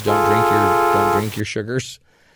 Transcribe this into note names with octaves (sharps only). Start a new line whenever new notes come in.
F4 G#4 A4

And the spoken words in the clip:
Don't drink your don't drink your sugars.